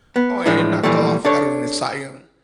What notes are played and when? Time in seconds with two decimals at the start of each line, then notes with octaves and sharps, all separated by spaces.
0.16 B3
0.46 A2 E3 F3 G#3 D4 E4
0.83 A#2 D3 E3 F3 G3 A3
1.25 D4 A4 C#5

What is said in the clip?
Oh enak tawaf karo ini saya